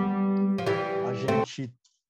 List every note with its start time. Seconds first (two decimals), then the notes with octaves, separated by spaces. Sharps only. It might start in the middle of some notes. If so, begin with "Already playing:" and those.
Already playing: G3 B3
0.58 F3
0.66 E3 G3
1.28 A3 C4